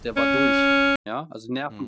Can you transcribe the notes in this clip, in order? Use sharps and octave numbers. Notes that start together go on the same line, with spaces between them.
C#4